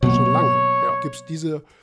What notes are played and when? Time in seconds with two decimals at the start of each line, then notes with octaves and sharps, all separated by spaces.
0.03 B2 F#3 A#3 C#5